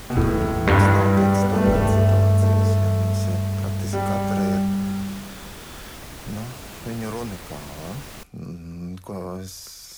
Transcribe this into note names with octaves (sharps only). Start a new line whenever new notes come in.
B2
E2 A2
E2
G2
G3
B3
A3
G2 G3
A3
A3
G3